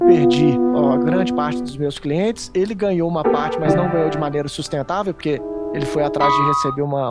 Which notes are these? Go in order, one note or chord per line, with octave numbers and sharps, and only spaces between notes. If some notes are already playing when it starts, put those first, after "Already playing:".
B3 F4
A#3 B3 G4 A4 A#4
D3 G3 E4 G4 D5
D#4 E4 G#4
B5 C#6 D#6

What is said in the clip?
perdi ó, grande parte dos meus clientes. Ele ganhou uma parte, mas não ganhou de maneira sustentável, porque ele foi atrás de receber uma,